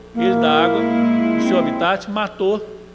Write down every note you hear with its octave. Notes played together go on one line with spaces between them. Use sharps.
A#2 G#3 A#3 E4
C#4
C4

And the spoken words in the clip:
ele da água, do seu habitat, matou,